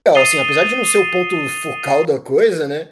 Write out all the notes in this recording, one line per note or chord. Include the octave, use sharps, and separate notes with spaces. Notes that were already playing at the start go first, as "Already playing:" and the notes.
D#6 A6 C7 D#7 G7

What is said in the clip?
Legal, assim, apesar de não ser o ponto focal da coisa, né?